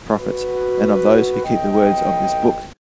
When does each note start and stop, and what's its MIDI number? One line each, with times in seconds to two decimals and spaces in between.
0.13 1.41 66
0.13 1.41 71
1.44 2.65 35
1.44 2.65 41
1.44 2.65 75
1.44 2.65 79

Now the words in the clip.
prophets and of those who keep the words of this book.